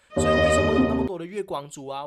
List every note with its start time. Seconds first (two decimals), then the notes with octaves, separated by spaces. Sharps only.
0.16 D#2 D#5
0.37 D#2
0.57 D#2
0.78 C3